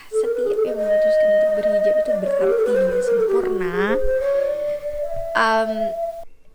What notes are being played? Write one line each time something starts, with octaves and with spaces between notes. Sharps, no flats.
A4
A#4
B4
G#4
A4
D#5
D#5
D5
C#5
G4
A#4
A4
B4
C5
B4
A#4
A4
G4
F#4
G#4
C5
C5
C#5
D5
E5